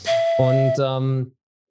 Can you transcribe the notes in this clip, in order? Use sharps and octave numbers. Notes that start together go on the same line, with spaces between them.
E5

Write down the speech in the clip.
Und ähm,